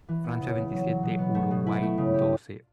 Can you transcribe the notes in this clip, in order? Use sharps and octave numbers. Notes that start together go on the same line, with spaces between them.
E3
B3
C#3
C#3
F#3
F#3
B2
B3
A3
B2
E4
A3
C#3
G4